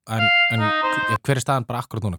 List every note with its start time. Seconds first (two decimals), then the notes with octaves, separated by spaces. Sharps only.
0.19 F5
0.60 D#4
0.83 C5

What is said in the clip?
en, en já, hver er staðan bara akkurat núna?